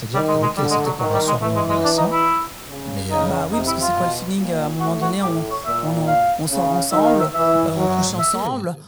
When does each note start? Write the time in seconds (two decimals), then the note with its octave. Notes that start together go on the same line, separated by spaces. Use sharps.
0.14 D#3 G3
0.28 G#3
0.42 G#3
0.57 D3 G3
0.71 G#3
0.85 F#3
0.99 D#3 F#3
1.13 G3
1.28 G#3
1.41 E3 A3
1.55 G#3
1.69 G#3
1.84 D4
1.98 D#4
2.12 E4
2.68 C#3
3.11 C#3 D#4
3.53 C3 D#4
3.67 E4
3.81 F4
3.95 B2
4.38 A#2
4.80 A2 F#4
5.01 F#4
5.22 A2 G4
5.50 C#5
5.65 A#2 E5
6.07 F5
6.49 C#3
6.92 D#3 E5
7.05 F5
7.20 E5
7.34 E3 E5
7.77 F#3
8.19 E5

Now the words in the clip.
C'est-à-dire que, ok, c'était pour asseoir nos relations, mais... euh, Bah oui, parce que c'est quoi le feeling? À un moment donné, on, on, en- on sort ensemble, euh, on bah, couche ensemble.